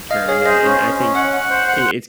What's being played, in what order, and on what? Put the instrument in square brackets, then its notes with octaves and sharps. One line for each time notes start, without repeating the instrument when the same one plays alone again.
[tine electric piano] D#5 [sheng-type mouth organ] F5
[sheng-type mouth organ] G#4 [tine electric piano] C#5
[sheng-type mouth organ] C5 [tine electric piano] D#5
[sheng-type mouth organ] C#4
C#4
C#4
[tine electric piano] C#5 [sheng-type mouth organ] F#5
[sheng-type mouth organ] F#5
C5
F#5